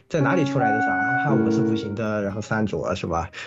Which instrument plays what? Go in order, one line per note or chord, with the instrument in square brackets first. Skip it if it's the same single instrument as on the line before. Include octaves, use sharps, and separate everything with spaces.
[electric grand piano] C#4
[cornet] F#5
[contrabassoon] A2 [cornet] A#4